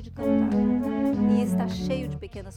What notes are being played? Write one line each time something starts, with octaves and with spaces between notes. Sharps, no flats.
A3 C#4
G#3 B3
A3 C#4
G#3 B3
F#3 A3
D3 F#3